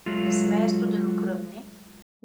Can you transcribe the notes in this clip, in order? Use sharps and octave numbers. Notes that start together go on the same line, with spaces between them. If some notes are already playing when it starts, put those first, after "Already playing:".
F#3 G#3 A3 F4